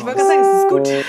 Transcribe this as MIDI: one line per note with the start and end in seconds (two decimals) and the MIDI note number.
0.16 0.67 67
0.71 1.00 49